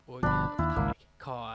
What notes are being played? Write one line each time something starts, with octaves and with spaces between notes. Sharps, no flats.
G1 B2 F3 D4 B5
D#2 E4
G#1 C#2 A#3